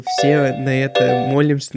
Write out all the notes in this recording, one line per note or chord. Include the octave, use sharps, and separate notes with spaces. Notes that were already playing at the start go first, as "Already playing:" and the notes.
F#5
G4 B4 D5 F5
G4 B4 D5 F5
F#5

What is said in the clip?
все на это молимся,